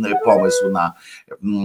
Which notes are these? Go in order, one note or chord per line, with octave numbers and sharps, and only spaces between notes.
F#5
A4
C#5
D#5
B4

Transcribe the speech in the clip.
pomysł na,